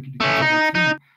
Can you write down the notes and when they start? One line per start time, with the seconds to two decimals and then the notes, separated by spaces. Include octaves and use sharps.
0.20 A3 C#4
0.42 D#4
0.75 D#4